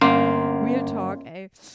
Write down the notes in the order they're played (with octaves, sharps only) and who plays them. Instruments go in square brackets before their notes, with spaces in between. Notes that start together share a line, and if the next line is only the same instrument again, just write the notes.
[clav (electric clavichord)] G1 A#3 F5 [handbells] C#4 C6